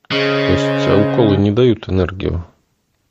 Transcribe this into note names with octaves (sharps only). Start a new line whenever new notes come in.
C#3 G#4 C5 D#5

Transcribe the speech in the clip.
То есть а уколы не дают энергию.